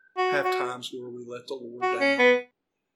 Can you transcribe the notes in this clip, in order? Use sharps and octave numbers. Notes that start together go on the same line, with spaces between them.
F#4
F#4
F#4
C#4
B3